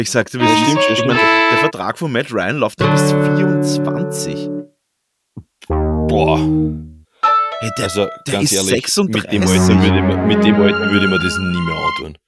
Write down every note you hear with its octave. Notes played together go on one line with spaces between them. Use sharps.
D#4
C#5
E4 A4
D3 F#3
D#2
A4 D5 A5 E6
E5
F#2
G#3
F6
C6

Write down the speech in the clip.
ich sagte, wie ja, stimmt, ist, ich mein, der Vertrag von Matt Ryan läuft noch bis 24. Boah. Hey, der, also der ganz ehrlich, 36. mit dem Alter würde man, mit dem Alter würde man das nie mehr antun.